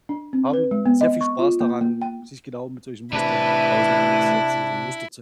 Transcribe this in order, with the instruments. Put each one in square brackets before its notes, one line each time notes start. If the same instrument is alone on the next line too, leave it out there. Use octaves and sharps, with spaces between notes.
[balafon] D4
C4
B4
G#3
B3
D#5
C#6
F4
A#3
A#3
G5
[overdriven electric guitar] A2 B4 [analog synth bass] C3 [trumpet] D4 [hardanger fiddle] E4